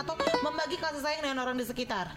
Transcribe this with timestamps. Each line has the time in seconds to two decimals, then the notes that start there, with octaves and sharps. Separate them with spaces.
0.20 C#5
0.27 E5
0.34 B4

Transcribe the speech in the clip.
atau membagi kasih sayang dengan orang di sekitar.